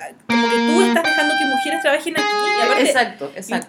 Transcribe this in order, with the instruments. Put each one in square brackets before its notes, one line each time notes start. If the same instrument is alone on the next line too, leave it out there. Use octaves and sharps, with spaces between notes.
[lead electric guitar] A#3
G5
G#4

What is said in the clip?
como que tú estás dejando que mujeres trabajen aquí y e, exacto, exacto.